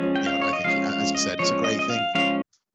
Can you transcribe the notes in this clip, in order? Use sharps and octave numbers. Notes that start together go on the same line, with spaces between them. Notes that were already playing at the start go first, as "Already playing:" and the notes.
Already playing: F3 G#3 C#4
G5
F5
C#5
D#5
F3 G#3 C#4 F5
F5
D#5
F3 G#3 C#4 C#5
D#5
D#5
F5
F3 G#3 C#4 F5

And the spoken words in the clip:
you know i think as you said it's a great thing